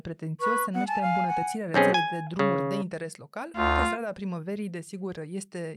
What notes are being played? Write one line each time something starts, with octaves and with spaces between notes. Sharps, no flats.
B4 C#6
B3 F#5
G#5 A5
F5
F#5
B1 C4 C#4 G#4
G#5
C#3
D2 F4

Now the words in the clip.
pretențios, se numește Îmbunătățirea rețelei de drumuri de interes local, unde strada Primăverii, desigur, este